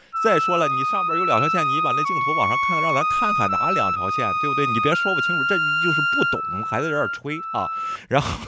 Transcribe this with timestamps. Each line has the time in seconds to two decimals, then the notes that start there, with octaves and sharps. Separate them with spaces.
0.15 E6
0.62 D#6
1.09 E6
1.58 D#6
2.06 C#6
3.01 D#6
3.49 E6
3.97 D#6
4.92 F6
6.36 E6
6.83 F6
7.31 E6